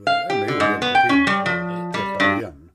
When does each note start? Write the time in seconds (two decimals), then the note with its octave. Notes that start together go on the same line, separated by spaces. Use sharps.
0.07 F5
0.30 G4
0.48 D3
0.60 G#2
0.82 B3
0.95 G5
1.09 C#4
1.27 G3
1.46 F3
1.94 G3
2.20 G2